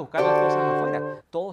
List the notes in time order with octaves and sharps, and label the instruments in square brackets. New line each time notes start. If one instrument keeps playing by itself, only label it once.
[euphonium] D3 [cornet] F#4 [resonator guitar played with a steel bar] G4 A4 D5 [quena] C5